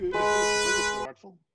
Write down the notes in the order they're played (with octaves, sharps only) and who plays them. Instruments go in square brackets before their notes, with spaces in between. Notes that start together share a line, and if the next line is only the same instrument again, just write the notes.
[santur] G#3 [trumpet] B4